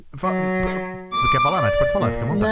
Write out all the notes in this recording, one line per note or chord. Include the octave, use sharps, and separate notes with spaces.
F#3
D6
D5
A#2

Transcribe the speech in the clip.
fa- Quer falar, Nath? Pode falar, fica à vontade.